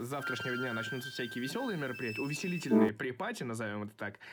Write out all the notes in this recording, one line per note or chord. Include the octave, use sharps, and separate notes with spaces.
F6 G6
G6
E7
G#3 A3 D#4 E4 G4 A4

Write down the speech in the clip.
с завтрашнего дня начнутся всякие веселые мероприятия, увеселительные припати, назовем это так.